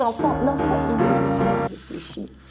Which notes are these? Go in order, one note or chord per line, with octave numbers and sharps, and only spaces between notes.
D#2 D#3 G#3 C#4
D#2 D#3 G#3 C#4
F2 C#3 G3 A#3
F2 C#3 G3 A#3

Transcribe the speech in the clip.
enfants. L'enfant imite sans réfléchir.